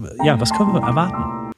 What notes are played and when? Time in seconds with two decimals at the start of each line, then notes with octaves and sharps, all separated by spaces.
0.19 A3 G5 A#5
0.51 A5 C6
0.66 C2
0.83 A#5 D6
1.13 A#2 C6 E6